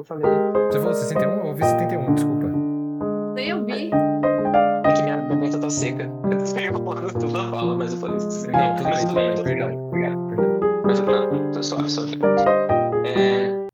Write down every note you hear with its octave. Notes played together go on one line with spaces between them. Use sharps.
G#3 G4 A#4
G#4 C5
G#3
A#4 D5
G3 C5 D#5
A#2 D#5 G5
D3
D3
G#3
G#3
D3 D#5 G5
C5 D#5
G#3
G5
D5 F5
D3 D#5 G5
D3
C3
G3
A#2
A#2
F3
G#3
F3 F5 G#5
D#5 G5
F3
C5 D#5
C3
F3
G3 G4 A#4
G#4
G3 G#4
G#4 C5
D3
D3
G3 A#4 D5
F5
C5 D#5
A#2 D#5 G5
G#4
G3 G4